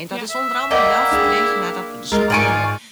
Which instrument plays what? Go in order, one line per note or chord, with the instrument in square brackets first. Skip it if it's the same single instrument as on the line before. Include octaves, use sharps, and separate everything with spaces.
[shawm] E5
[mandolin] A#3 G5 [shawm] E4 [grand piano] D5 D#5 F#5
[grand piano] D4 G#4 D5
[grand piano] G#3 A#4 [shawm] F4
[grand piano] G#2 D7 [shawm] F4 [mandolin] D5 G#5 C#6